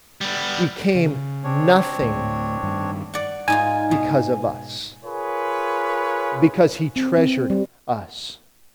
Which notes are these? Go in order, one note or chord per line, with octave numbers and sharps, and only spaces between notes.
G3 B3
C#3
C4 D4 C#5
D2 A2
G2 D#3
D5 F#5
G#2 D#4 F4 G#5
B2
F4 G#4 A#4 B4 C#5
C4
C4
G3